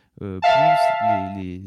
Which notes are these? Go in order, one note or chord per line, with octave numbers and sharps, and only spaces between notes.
E5 F5 A5